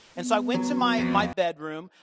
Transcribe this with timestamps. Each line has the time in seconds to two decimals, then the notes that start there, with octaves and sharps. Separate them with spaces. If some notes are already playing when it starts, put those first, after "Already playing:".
0.17 B3
0.54 F#3
0.99 F2